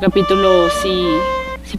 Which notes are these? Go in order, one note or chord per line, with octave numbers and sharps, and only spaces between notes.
D5
C5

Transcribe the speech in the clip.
capítulo sí si